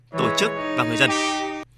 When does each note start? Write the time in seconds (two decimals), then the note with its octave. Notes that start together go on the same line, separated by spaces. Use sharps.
0.13 E3 G#3 C#5
0.57 D#4
1.08 G4